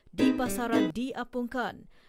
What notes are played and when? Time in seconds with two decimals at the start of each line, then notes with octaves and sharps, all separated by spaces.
0.19 C4 D#4 G#4 B4
0.46 G3
0.72 C4 D#4 G#4 B4